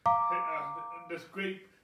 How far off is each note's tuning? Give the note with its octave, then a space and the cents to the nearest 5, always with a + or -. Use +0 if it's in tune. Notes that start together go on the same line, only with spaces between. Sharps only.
F5 +0 A#5 -15 D6 +0